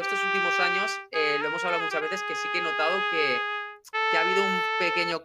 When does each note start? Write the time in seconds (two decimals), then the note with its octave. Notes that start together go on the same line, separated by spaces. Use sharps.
0.02 G4
1.14 G#4
1.42 A#4
1.70 A4
1.81 G#4
1.91 G4
2.02 G#4
3.94 A4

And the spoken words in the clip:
estos últimos años, eh, lo hemos hablado muchas veces, que sí que he notado que, ha habido un pequeño